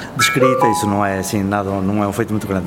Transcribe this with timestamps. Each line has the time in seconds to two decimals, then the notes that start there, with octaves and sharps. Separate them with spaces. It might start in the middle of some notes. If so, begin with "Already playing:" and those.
0.19 E6 F#6 G#6 C#7 D7
0.40 B4 C5 C#6 D6
0.61 G#5 B5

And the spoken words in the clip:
de escrita, isso não é assim nada, não é um feito muito grande.